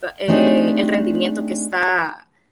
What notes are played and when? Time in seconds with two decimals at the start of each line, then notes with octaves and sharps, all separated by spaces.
0.28 A3 C4 D4 D#4 G4 G#4